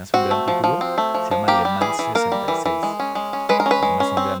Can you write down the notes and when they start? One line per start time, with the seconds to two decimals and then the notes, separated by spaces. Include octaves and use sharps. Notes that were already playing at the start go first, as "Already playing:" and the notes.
0.14 C4 F#4
0.31 A3
0.48 F3
0.64 F3
0.81 C4
0.98 A3
1.14 F3
1.31 F3
1.48 A#3 G4
1.65 G3
1.81 E3 G#4
1.99 E3
2.15 A#3 A#4
2.32 G3
2.48 E3
2.66 E3
2.83 G#3
3.00 C#4
3.15 G#3
3.33 C#4
3.49 G#3 B4
3.60 A#4
3.66 C#4
3.71 B4
3.83 G#3
4.00 C#4
4.17 C4